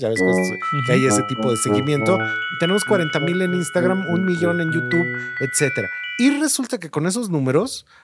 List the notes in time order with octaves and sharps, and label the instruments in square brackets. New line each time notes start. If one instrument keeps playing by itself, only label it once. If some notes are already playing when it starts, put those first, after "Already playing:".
[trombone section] F#2 [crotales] B6
[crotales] D7
E6
F#7
[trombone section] G#2 [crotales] B6
[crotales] F#7
[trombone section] A2
[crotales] F#7
[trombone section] G#2
[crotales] F#7
[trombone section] A2 [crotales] C#7
[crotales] F#6
F#7
F#7
[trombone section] B2 [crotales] F#6
[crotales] C#7
[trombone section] C#3
[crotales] F#6
[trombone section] C#3
[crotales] F#7
[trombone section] B2 [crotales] F#6
[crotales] F#6
[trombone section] A2
[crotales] F#6
[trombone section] G#2
[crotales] F#6
[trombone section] B2 [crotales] F#6
[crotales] B6
F#6
B6
D7
B6
F#7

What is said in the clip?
Ya ves que, que hay ese tipo de seguimiento. Tenemos 40 mil en Instagram, un millón en YouTube, etcétera. Y resulta que con esos números,